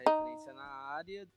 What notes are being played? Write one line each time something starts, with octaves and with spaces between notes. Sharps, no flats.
D#4